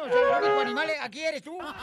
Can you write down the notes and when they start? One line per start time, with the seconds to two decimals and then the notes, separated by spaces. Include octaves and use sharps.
0.11 B4
0.21 C#5
0.31 F5
0.41 G#4